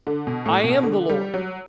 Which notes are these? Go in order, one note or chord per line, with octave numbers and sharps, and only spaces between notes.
D3
B2
A2
B2
D3
G3
F#3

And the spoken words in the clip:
I am the Lord,